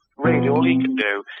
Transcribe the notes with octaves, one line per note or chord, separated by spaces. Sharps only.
B2 F3 B3
C4